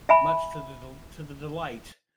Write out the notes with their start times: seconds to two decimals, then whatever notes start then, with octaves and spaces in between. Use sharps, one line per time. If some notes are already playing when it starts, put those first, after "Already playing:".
0.09 E5 G#5 B5